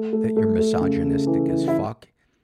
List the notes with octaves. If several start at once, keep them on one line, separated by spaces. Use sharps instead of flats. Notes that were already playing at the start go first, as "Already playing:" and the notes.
Already playing: A3
A3
A3
A3
C#3
C#3
E3
E3
E4